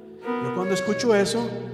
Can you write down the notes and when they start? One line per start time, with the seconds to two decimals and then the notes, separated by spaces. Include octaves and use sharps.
0.23 B3 A#4
0.63 C#5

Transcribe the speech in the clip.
Yo cuando escucho eso,